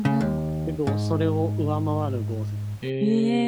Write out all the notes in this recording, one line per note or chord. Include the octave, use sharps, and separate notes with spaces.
C#3
D#2
G#2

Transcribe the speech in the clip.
ん。けど、それを上回る豪雪。へえ